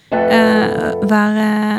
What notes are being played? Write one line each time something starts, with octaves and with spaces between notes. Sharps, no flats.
F2 A3 A4 B4 F#5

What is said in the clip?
eh, være